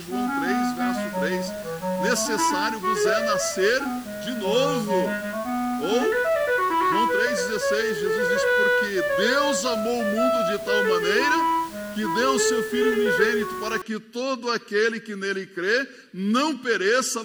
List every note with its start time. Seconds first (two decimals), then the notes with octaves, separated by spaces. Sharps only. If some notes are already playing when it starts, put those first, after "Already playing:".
0.11 B3
0.28 C#4
0.45 B3
0.78 B3
0.96 G#3
1.13 F#3
1.30 F#3
1.47 G#3
1.64 E3
1.81 F#3
1.98 F#3
2.15 A3
2.26 D4
2.38 E4
2.50 D4
2.83 F#4
2.95 G#4
3.06 E5
3.17 D5
3.29 C#5
3.40 E5
3.51 D5
3.61 C#5
3.80 C#4
3.85 B3
4.03 G#3
4.43 F#3
4.54 E3
4.89 F#3
5.05 G#3
5.22 G#3
5.33 A3
5.45 B3
5.83 C#4
5.90 B3
6.02 A4
6.13 B4
6.25 E5
6.36 D5
6.47 B4
6.58 F#4
6.70 E4
6.81 F#4
6.92 E4
7.10 B4
7.27 D5
7.38 B4
7.49 B4
7.61 C#5
7.78 A4
7.95 G#4
8.06 A4
8.18 B4
8.29 B4
8.35 C#5
8.43 B4
8.97 D5
9.09 C#5
9.21 B4
9.34 C#5
9.65 E5
9.99 D5
10.17 E5
10.68 B4
10.84 A4
11.02 G#4
11.19 E4
11.36 E4
11.69 G#3
12.04 E4
12.21 G#4
12.37 A4
12.72 G#4
12.82 A4
12.92 G#4
13.06 B4
13.18 A4
13.29 G#4
13.40 F#4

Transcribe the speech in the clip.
João 3, verso 3: necessário vos é nascer de novo. Ou João 3,16, Jesus diz: Porque Deus amou o mundo de tal maneira que deu o seu Filho unigênito para que todo aquele que nele crê não pereça,